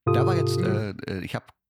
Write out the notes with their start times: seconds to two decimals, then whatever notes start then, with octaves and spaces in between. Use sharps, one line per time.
0.06 G#2 C3 F4 G4 A4 D#6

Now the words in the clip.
Da war jetzt, Mhm. äh, äh, ich habe